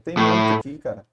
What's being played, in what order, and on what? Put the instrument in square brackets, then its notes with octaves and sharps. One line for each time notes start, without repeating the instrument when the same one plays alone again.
[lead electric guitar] A2